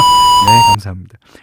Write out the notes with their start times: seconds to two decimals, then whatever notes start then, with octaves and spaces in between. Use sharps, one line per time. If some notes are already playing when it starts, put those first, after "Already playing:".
Already playing: B5
0.48 A#5